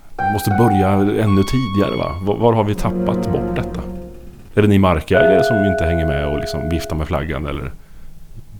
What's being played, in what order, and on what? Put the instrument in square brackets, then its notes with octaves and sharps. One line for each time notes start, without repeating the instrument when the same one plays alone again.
[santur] G5
F#5
[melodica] C#6
[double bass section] B1 G#2 F3 F#3 A#3
[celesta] G#4 E5 F5 F#6